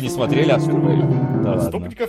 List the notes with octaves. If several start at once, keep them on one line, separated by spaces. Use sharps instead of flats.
F3
F3
D3
E3
F3
E3
D3
C3
C3
B2
C3
A2
A2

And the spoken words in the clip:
не смотрели «Отступников»? Да «Отступников»